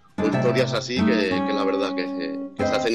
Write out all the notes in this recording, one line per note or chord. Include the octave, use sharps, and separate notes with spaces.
D3 G3 G#3 D4
A2 C3 G4 D5 E5 A5
G3 A3 D#4
G3 C#4
D2 C4 B4 C5 D#5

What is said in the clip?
o historias así que, que la verdad que, que se hacen